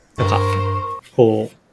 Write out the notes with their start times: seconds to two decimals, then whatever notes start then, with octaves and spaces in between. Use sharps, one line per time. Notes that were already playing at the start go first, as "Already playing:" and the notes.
0.18 G2 A#4 C5 C#6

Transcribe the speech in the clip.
なんか、こ